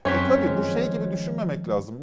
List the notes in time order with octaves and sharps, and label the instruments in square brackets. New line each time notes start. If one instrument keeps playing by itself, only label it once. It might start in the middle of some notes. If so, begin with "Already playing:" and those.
[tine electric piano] F#2 B6 [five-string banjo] F#3 C4 C#4
[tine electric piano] D#3 F3 G#3